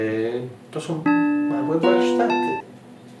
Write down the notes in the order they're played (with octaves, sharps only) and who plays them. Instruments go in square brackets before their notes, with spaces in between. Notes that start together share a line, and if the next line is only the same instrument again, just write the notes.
[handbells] D4 A5
[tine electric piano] B3 F4 [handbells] B4 A#5
[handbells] A5